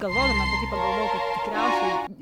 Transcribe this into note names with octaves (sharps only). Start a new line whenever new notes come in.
C2 A5 A#5 C6 C7
A#4 C#5 F5 A5 C6
D4 F4 F#4 G#5 A#5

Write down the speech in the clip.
galvodama apie tai pagalvojau, kad tikriausiai